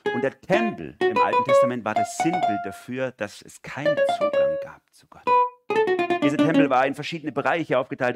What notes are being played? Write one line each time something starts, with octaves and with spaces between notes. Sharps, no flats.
G#4
F4
F#4
B4
B4
C#5
F5
F#5
F#5
F5
D5
C#5
F5
D5
C#5
B4
G#4
A4
F#4
F4
F4
D4
D4
C#4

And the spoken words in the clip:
Und der Tempel im Alten Testament war das Sinnbild dafür, dass es keinen Zugang gab zu Gott. Dieser Tempel war in verschiedene Bereiche aufgeteilt.